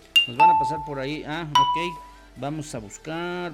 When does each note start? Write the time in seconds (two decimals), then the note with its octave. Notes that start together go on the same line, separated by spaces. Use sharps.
0.16 F7
0.40 A5
1.55 B5